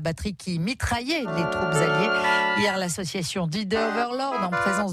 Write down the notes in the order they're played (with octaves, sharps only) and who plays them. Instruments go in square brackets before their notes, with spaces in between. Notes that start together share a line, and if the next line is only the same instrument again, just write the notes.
[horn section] F#3 A3 D4 [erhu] F6
[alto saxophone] A4
[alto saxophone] A5 [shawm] B5
[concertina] D4 G4 G#4 D#5 F#5 C6
C#6
B3 E4 G#4 E5 G#5
F4 B4 D5 F5